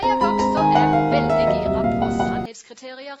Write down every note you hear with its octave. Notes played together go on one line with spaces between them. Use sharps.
C4 A#5
G#3 B5
C4 A#5
D#3 G#5
D#3 F#5
D#3 F5
D#2 F5
D#2 E5
F#3 D#5
C2 E5
A#2 F5
C2 F#5
F#3 F#5